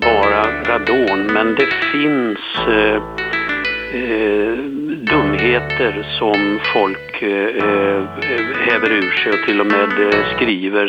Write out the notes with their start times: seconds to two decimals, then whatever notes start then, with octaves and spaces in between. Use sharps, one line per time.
0.02 D2 D3 F#3 A3 A4
0.23 E4
0.44 D4
0.65 D4
0.87 F#4
1.08 F#4
1.29 B3
1.60 E4
1.71 F#4
1.82 E4
2.54 A1 A2 E3 A3
3.18 F#4
3.33 E4
3.49 D4
3.65 B4
5.07 D2 D3 F#3 A3 A4
5.39 F#4
5.70 A4
6.34 A4
6.64 B4
7.59 F#2 E3 A3
8.22 A4
8.38 E4
8.54 B3
8.70 B3
8.86 D4
9.02 A4
9.17 F#4
9.32 E4
9.48 F#4
9.70 A3
9.91 B3
10.12 B1 A2 E3 F#4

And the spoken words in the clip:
bara radon, men det finns eh, eh, dumheter som folk eh, eh, häver ur sig och till och med eh, skriver